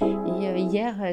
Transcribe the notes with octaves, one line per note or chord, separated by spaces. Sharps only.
G3 C4 E4 G#4